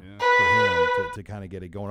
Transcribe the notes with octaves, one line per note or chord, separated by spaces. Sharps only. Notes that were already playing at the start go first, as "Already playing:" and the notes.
B4